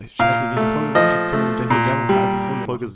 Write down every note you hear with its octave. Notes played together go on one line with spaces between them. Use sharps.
A#2 F5
A3
F3 D#5
A3
A#2
G3